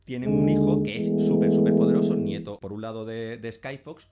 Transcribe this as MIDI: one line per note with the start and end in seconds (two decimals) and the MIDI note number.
0.25 0.84 39
0.25 0.84 50
0.25 0.84 56
0.96 2.46 52
0.96 2.46 56
0.96 2.46 57
0.96 2.46 59